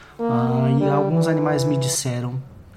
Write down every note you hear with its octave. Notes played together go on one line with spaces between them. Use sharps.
A#3
A#3
G3
E3